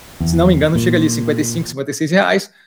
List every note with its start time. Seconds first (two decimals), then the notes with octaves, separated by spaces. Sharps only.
0.20 E2
0.75 A#2